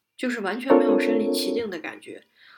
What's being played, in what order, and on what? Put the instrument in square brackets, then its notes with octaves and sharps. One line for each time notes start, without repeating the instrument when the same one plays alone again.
[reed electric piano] C4 D4 F4 A4 A#4 C#5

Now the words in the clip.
就是完全没有身临其境的感觉。